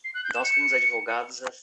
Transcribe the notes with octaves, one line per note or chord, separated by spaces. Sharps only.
C7
F#6
G6
E7
C#7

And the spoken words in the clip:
nós como advogados